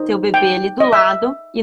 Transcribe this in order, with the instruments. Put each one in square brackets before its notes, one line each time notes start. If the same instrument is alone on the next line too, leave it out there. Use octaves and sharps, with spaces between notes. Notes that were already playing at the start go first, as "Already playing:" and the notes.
Already playing: [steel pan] D#4 C5
G5
D#5
E5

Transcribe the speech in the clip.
ter o bebê ali do lado e